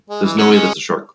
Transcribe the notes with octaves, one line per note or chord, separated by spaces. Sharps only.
G#3
E3
F#3 C#4
G#3 C#4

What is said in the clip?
there's no way that's a shark.